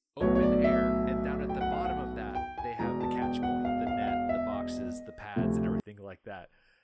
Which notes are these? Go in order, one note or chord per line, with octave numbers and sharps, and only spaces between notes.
B1 A2 F#3 B3 C#5
C#5
D5
E5
G5
F#5
F5
F#5
G5
G#5
E1 E2 B2 A#5
A5
G5
F#5
F5
F5
F#5
F5
E5
D#5
D2 C3 F3 A3